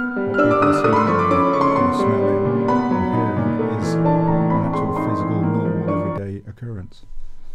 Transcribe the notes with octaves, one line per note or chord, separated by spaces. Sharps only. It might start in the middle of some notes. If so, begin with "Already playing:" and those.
Already playing: B3 F6
G3
F6
D4 E6
D6
D3 D#6
E6
A3 D#6
B5
C6
F3 C#6
D6
C#4 D6
C#3 C#6
C6
C#6
B3 C6
G3
D4
A#2
B3 B5
F#3
D#4
A#2
A3
E3
D4 A5
A2 A#5
C4 B5
G#3 C6
D#4 C6
E3
A#3
F3
D4 C#6